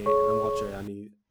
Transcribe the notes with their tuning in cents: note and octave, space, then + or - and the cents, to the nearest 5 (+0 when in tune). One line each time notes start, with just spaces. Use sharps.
G#4 +30 C#5 +5 C#6 -5